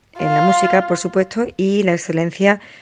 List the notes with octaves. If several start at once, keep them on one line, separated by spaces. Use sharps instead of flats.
F4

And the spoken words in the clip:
en la música, por supuesto, y la excelencia